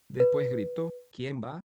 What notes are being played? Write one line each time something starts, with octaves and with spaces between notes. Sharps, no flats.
B4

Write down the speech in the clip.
Después gritó, ¿quién va?